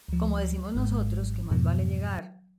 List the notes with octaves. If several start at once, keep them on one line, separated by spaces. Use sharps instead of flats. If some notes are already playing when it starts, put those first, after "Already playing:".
D2 F3
G#1 G#2
F2 G#2 B2 F3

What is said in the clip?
como decimos nosotros, que más vale llegar